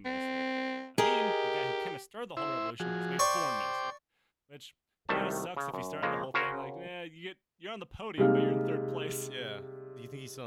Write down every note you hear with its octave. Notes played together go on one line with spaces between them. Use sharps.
C4
G4 G#4 A#4 D#5
E4 C5 E5
F3 F#4 G#4
C5 D5 G5 C#6 D6
C2 D#3 F#3 G3 A3 A5
C#3
F#2
F2 C#3 G#3 A#3
C#3 C#4 F#4 A#4 C5 C#5
C3 G3 G#3 A#3 D#4 F6